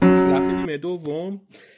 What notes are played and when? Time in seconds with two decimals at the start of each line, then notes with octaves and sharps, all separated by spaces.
0.02 F#2 F#3